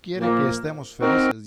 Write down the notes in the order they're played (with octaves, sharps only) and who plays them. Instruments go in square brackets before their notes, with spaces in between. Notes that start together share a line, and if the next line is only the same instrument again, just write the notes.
[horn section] A#2 F3 A#3
C4 D#4 F#4 A#4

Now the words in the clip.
quiere que estemos felices,